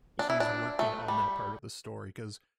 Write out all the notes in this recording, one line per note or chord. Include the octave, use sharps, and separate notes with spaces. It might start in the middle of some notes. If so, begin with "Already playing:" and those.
D4
E4
D4
A3
G3